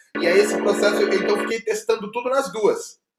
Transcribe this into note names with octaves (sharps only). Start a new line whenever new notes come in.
A3 D4 F4 G4 B4 C#5